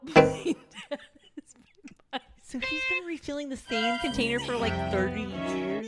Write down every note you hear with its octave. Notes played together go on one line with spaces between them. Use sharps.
D#3 C4 B4
C5
F5 B5 G6
C#2
C2 F2 C3 E5 G5
B3
D#3 C#4 E5